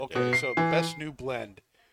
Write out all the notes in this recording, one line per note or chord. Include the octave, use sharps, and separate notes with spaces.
B2
C7
E3